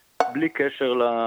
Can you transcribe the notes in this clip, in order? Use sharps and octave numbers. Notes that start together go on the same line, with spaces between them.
F#5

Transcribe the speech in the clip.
בלי קשר